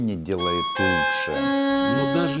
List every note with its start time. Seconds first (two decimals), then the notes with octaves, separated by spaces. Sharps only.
0.39 C#6
0.77 C5 G#5
1.33 C#4 C#5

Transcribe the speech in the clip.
не делает лучше. Но даже